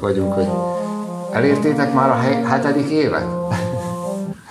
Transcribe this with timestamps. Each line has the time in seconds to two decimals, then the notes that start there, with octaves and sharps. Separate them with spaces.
0.15 G3
0.45 F3
0.76 G#3
1.05 F3
1.25 G3
1.45 G#3
1.65 A#3
3.14 F3
3.44 F3
3.74 F3
4.04 G3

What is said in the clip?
vagyunk, hogy elértétek már a hetedik évet?